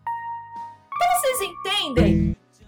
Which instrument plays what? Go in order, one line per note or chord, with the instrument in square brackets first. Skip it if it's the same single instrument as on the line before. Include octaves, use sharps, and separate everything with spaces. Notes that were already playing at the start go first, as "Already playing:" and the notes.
[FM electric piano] A#5
C#6 D6
[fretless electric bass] D1 G#3 [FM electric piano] E3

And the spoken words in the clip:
Então vocês entendem?